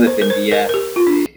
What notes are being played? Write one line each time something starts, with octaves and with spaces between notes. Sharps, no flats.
C5
A#4
C5
A#4
A#4
G4
F4
D4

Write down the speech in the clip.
dependía eh,